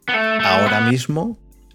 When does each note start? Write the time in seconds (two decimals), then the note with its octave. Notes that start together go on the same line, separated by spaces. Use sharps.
0.09 B3
0.14 A3
0.40 A3
0.66 B3